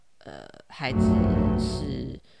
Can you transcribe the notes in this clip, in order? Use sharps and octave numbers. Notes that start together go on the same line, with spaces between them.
F1 A#1 G2 B2 F#3 A3